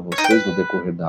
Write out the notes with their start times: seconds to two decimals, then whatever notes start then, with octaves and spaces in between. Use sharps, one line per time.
0.12 C#5
0.18 D#4
0.24 G5
0.30 B4